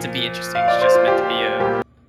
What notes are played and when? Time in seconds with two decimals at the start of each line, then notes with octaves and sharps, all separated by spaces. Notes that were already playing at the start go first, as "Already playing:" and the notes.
Already playing: A#2 F3
0.55 F5
0.68 D5
0.81 C5
0.95 F4
1.07 G4
1.60 A#2 G3 A#3 G4